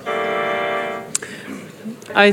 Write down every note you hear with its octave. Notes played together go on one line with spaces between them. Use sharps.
E3 G3 A3 A#3 A4 D5